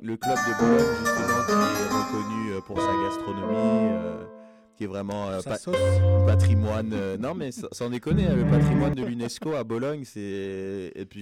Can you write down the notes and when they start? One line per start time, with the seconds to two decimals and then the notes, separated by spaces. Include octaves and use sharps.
0.23 F#5
0.36 D4
0.59 D#2
0.79 A#4
1.05 D5
1.17 F#2
1.28 D5
1.48 G#3
1.61 C#4
1.75 G#5
1.91 C4
2.76 E4 B4 D#5
3.43 A3 C5
5.73 F#2 C5
8.11 C#2 E3 G3
8.44 D3 F#3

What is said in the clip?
Le club de Bologne justement qui est reconnu pour sa gastronomie, euh, qui est vraiment euh, sa pa- sauce. patrimoine. euh, non mais sans déconner, hein, le patrimoine de l'UNESCO à Bologne, c'est et puis